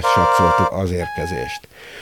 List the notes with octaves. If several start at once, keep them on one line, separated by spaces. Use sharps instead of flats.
A#4 C5 D5 F5
G#5